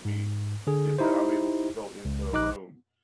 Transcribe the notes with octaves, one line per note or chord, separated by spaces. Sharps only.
G#2
D3 G#4
D#4 E4 G4 C5
C#2
A#1 D#4 D#5 D6 F#6